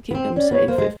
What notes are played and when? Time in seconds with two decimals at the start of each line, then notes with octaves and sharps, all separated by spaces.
0.11 B3
0.15 C4
0.36 C#4 D5
0.51 B3 C#5
0.67 A#3 C5
0.78 G#3